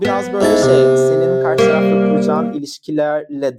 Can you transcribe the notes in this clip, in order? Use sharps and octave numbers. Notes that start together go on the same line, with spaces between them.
B3
G#2 E4 A5
C3
G3 A#3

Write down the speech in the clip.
biraz böyle şey senin karşı tarafta kuracağın ilişkilerle